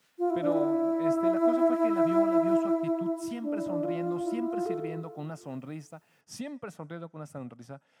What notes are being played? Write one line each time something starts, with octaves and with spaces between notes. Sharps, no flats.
F4
E4
D4
E4
D4
E4
D4
F4
E4
F4
A4